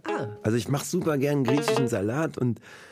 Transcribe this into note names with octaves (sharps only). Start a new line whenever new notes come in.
G#3
A3
A#3
A3
A#3